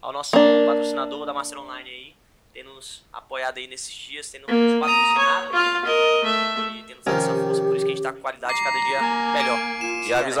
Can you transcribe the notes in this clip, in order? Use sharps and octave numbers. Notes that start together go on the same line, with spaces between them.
A#3 D4
A#3
A#5 D#6
C#5
F4 F5
A#4 D#5
A3 E5
C3 D#3 F3 C#4 G4 A#4 G5
A#5 D6 C7
A#3 G#5
D6 D7
F4 E7